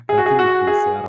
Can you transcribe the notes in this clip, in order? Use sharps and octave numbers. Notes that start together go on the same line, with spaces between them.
G#4
F#4
G#4
F#4
G#4